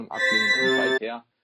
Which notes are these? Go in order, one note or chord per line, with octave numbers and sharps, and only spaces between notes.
C5 A6 B6
C3 A6